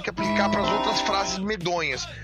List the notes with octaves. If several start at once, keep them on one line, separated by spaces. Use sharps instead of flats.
G#2 E4 E5
G3 C4 D4 D#4